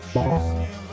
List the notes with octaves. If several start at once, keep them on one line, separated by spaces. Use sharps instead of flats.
B2
E2
C3
E3
E2